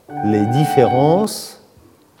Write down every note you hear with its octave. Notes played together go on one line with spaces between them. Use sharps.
D3 F#5
G5
F#5
D4 G5
F#5
G5
A3 F#5
G5
F#5
F#2 G5
F#5
D3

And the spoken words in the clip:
les différences